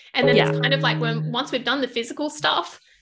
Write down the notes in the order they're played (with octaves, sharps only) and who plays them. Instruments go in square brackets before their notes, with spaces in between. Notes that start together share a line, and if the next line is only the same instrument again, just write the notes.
[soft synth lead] D#3 [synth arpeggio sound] G#4 C#5